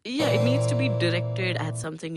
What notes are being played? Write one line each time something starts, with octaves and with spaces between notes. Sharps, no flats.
A#2 E3 C4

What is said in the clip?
Yeah, it needs to be directed at something.